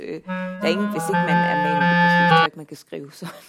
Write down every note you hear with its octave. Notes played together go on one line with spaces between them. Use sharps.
F#3
G#3
G#3
E3
F3
F3
F3
E3